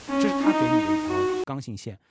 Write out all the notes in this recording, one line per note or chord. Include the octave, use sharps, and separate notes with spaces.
C#4
D#4
F#4